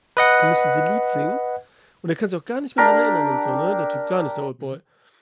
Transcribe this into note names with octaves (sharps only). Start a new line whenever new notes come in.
B4 D#5 F#5
D4 G4 A#4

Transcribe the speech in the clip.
Dann müssen sie ein Lied singen und er kann sich auch gar nicht mehr dran erinnern und so, ne? Der Typ gar nicht, der Old Boy.